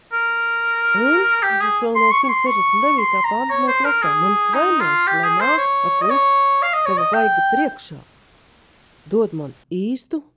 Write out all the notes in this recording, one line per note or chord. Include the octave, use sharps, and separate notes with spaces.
A#4
G4
G#4
C6
C#6
C#6
C6
C#6
C6
A#5
C#5
C5
A#4
G#4
D#4
F4
G4
G#4
C5
C#5
D#5
C#5
F5
D#5
C#5
D#5
G5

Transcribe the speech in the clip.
Un no 169. panta mēs lasām, mans vainots, lai nāk, ak, kungs, tava vaiga priekšā, dod man īstu